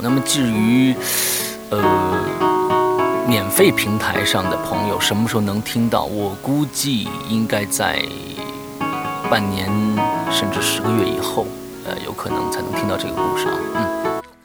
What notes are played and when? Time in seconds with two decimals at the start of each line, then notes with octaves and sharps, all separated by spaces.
0.08 C#3 C#4 E4
0.52 F#3 A3
0.96 B2
1.40 A3
1.78 D#3 D#4 F#4 G#4
2.12 E4 G#4
2.27 G#3
2.40 D#4 F#4
2.70 B2 D#4 F#4
2.98 C#4 E4
3.14 A3
3.28 C#4
3.57 A2 C#4
3.86 C#4
4.01 G#3
4.15 E4 G#4
4.44 D#3 C#4 E4
4.73 B3 D#4
4.88 G#3
5.03 B3
5.31 D#3
5.75 G#3
6.19 C#3
6.62 G#3
7.06 C#3 C#4
7.50 G#3
7.93 C#3
8.37 G#3
8.80 D#3 C#4
8.93 B3
9.05 C#4
9.24 G#3 B3
9.67 A2 C#4
9.97 B3 D#4
10.12 E3 A3
10.26 C#4 E4
10.55 A2 E4 G#4
10.84 F#4 A4
10.99 E3 A3
11.42 B2
11.86 F#3 A3
12.29 C#3 D#4 F#4
12.73 E3 G#3 C#4 E4
13.17 D#3 D#4 F#4
13.46 E4 G#4
13.60 A3
13.75 E4 G#4
14.04 B2 F#4 A4